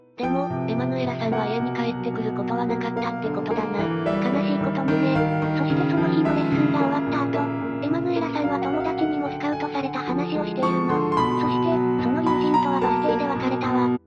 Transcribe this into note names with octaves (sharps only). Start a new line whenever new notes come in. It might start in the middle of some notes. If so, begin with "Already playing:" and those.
F3 G5
C3
C3
C3
A#3 F#5
B2
F#3
B2
F#3
A#3
A#3 F5
D3
A#3
E3
G3 E5
G3
D#3
D#3
D#3 F5
D#3
C#3
F3
G#3 E5
C#3
A#3
A#2
A#3 E5
A#2
C#3
A#3
F#3 F5
F#5
F#3 E5
F5
D3 F#5
D3 G5
D3 G#5
D3
F3
G#3
F3 C#6
D3 C6
C6
B2 B5
B2
F#3
B2
F#3 B5
F#3 A#5
A#3 A5
A#3
B2
B2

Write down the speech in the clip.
でも、エマヌエラさんは家に帰ってくることはなかったってことだな。悲しいことにね。そしてその日のレッスンが終わった後、エマヌエラさんは友達にもスカウトされた話をしているの。そして、その友人とはバス停で別れたわ。